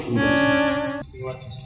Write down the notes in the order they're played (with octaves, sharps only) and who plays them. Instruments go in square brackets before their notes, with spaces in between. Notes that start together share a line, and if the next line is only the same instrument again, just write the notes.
[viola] C#4 D4